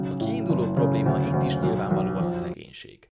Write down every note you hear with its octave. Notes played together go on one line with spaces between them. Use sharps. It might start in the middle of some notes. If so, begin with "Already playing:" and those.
Already playing: B1 C#3
A2
F#1
C#3
D2
D2
B1
B1
F2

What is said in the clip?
A kiinduló probléma itt is nyilvánvalóan a szegénység.